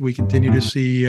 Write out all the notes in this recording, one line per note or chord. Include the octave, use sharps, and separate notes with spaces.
G2
G2
A2